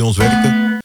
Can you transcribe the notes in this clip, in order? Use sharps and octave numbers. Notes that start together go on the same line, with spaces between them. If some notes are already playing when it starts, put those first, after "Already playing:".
A3 B3